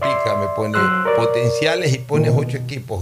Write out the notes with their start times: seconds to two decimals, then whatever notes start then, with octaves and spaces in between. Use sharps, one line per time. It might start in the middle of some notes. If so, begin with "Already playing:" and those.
0.01 D5 E5 C6
0.74 F#3 C5 C6 E6 F#6
1.05 A#4 C#5 D5
2.14 A#2 D#3
2.34 B2